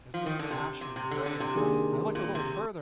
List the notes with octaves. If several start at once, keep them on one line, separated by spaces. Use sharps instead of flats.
F3
D#3
D3
C3
C3
C3
D3
D3
C3
D#3 A#3 D4 G#4
A#2
C3